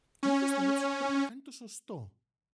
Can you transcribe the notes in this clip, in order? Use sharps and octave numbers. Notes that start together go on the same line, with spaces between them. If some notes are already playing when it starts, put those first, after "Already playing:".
C#4